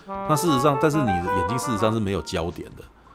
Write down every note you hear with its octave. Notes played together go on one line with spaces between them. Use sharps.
G3
A4
C#4
A4
G#3
G5
B4
A#3
D4
F#3